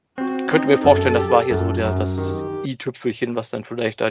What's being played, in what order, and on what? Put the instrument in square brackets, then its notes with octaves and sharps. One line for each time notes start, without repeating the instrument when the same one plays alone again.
[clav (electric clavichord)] C4 [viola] F#4
[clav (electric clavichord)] C4 [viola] D#4
[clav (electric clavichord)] F#2 [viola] A4
[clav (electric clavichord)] G4
F#2
F#2
[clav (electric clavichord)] D#3 [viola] G4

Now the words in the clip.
ich könnte mir vorstellen, das war hier so der, das i-Tüpfelchen, was dann vielleicht da